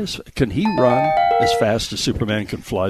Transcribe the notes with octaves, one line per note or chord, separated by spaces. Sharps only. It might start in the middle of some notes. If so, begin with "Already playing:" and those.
A5
D#5
G5
G5
F5
A#4
B6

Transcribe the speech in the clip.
As, can he run as fast as Superman can fly?